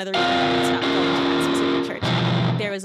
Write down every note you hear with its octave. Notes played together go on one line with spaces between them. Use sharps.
B3 C4 F4 A#4 F5
C#4 F4 G4 A#4
B2 E3 F3 G3